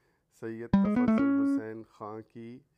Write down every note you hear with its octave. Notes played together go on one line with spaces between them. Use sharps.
G3
G#3
B3
A3
C#4